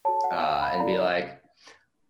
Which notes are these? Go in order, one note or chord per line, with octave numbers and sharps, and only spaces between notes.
F#4 A4 C#5 A5
F#5
F5
B5
E4 A4 D5 A#5